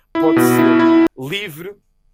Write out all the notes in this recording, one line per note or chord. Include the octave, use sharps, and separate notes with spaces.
E4
B2
E4
E4